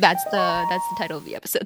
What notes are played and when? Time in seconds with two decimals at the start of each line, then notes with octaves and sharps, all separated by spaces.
0.15 G5
0.26 D#5
0.38 C#6
0.49 A#5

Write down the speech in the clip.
that's the that's the title of the episode.